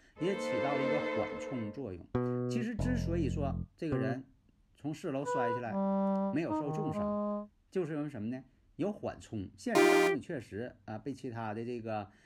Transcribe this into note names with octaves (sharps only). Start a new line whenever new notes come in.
A#3 D#4 A4 B4 C5
B2
F1
C3
B4
G3
D#4
D#3
G#3
D#4 F4 G4